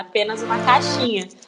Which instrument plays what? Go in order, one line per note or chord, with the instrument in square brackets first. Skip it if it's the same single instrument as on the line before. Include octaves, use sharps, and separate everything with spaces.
[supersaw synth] A2 F3 A3 D4 F4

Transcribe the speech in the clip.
apenas uma caixinha,